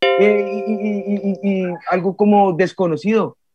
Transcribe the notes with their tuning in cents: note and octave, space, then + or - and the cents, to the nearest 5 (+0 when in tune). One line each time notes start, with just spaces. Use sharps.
G4 +0 C5 +0 F5 +0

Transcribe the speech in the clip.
eh, y, y- y- y- y algo como desconocido,